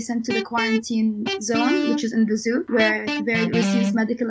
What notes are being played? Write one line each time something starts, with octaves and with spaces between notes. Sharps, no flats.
G4
A4
G4
D4
E4
D4
F3
F3
G3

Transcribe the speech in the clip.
sent to the quarantine zone, which is in the zoo, where the bear receives medical